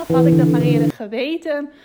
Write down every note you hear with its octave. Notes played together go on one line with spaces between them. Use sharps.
E3
D3
D3